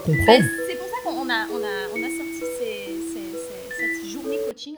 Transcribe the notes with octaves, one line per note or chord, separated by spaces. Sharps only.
E4 B6
A6
G#6
B4 A6
E4
G#4 B4
E4 C#7
B4
E4
B4
A6
E4 B6
A4 C#5